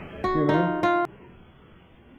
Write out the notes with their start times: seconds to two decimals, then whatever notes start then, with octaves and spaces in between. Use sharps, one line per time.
0.24 F#4
0.49 D#4 F4
0.83 F4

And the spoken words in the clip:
you know?